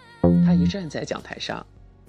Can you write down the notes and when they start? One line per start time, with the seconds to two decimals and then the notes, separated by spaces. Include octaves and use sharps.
0.23 F2